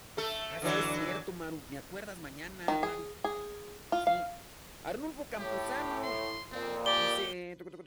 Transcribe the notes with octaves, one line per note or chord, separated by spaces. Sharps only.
A3 A4
D3 E3 F#3
D#3
G#4
G#4
F4
F5
A2 G4
C6
F2 A#2 C4
G4 D5 G7